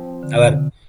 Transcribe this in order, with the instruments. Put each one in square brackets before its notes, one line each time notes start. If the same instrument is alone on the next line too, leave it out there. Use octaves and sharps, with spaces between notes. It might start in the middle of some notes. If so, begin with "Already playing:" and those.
Already playing: [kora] F3 C4
[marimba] D3
C3
D3